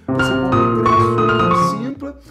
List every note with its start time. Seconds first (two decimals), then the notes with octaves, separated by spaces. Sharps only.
0.08 C3
0.19 F6
0.31 C3
0.52 A#2 D#6
0.75 A3
0.86 C#6
0.97 A#2
1.18 A3 D#6
1.29 F6
1.39 F3 D#6
1.51 C#6
1.61 C#3